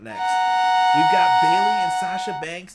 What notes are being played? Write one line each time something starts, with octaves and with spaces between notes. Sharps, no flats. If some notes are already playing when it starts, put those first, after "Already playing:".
F#5 A#5